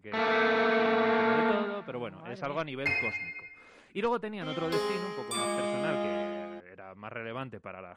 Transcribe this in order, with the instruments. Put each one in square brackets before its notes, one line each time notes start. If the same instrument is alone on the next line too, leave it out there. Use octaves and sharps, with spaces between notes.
[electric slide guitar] A3 A#3
[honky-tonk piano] C7 D#7
[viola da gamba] C4
[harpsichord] G#3
[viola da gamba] G#3 F4 [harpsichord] D6